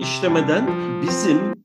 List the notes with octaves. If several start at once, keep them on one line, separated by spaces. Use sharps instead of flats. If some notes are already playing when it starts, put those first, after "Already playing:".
Already playing: C3
G3 D4
F3
C4